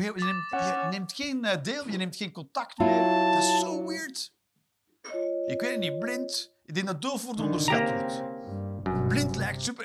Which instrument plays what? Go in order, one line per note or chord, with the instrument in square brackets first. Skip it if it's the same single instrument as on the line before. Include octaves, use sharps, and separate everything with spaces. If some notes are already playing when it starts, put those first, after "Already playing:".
[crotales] D6 A6
[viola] C#4 [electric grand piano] F#5
[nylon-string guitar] F#3 E4 F4 [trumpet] A5
[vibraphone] F4 C#5 D#5
[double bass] D3 D#3
[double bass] C#3 C4 [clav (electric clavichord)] A#3 G4 A#5
[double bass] G2
[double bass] G1 B2 [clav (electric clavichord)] F#2
[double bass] C3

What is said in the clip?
heel, je, neemt, je neemt geen eh, deel, je neemt geen contact meer. Dat is zo weird. Ik weet niet, blind. Ik denk dat doof worden onderschat wordt. Blind lijkt super